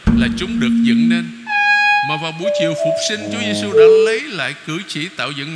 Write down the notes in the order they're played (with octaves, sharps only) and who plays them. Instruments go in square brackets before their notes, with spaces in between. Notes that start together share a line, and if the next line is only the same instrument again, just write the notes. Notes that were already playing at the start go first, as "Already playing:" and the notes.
[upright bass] A#3
[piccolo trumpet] G#5
[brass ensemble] D5
E5
G#2
A4